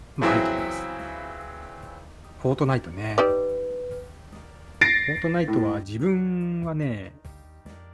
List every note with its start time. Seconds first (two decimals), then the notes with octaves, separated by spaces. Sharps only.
0.22 C#3 E3 F#3 C4 E4
3.18 D#4 G4 B4 D5
4.81 A6 A#6 C7 D7
5.48 A2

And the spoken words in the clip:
まあ、ありがとうございます。フォートナイトね。フォートナイトは自分はね、